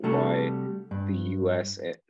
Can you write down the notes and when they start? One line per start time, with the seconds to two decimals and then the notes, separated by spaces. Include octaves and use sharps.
0.03 C3 G3 A3 D4 F#4 A4
0.91 G2